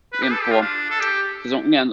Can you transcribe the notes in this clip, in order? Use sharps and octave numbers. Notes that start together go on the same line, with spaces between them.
B4
G4
A4
G4
F4
D4
A4
G4